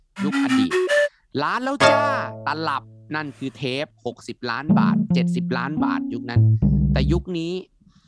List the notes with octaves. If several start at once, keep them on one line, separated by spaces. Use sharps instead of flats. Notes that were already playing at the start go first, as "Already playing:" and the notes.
G3
C#4
C4
F#4
D5
A2 C#5 D#5 F5 A5
C3 E3 G3 A3
F3
B3 C#4
A2
C2 D3 G3 G#3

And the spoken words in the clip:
ยุคอดีตล้านแล้วจ้าตลับนั่นคือเทป 60ล้านบาท70ล้านบาทยุคนั้น แต่ยุคนี้